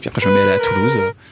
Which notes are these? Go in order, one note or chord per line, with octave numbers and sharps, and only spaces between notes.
B4
A#4